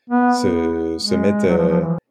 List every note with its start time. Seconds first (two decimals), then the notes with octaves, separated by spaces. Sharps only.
0.10 B3
1.01 G#3
1.47 F#3
1.58 F3
1.69 F3
1.81 E3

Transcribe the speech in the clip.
se se mettre, heu,